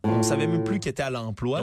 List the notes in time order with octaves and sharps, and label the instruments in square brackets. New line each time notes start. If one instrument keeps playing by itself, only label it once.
[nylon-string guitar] A2 F4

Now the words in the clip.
On savait même plus qu'il était à l'emploi.